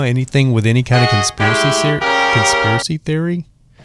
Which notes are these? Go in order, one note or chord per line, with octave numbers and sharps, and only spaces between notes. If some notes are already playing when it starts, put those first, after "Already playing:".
F#4 G#4 D#5
G#3 A3 E4 G4
C#3 G3 C#4 G4 A#4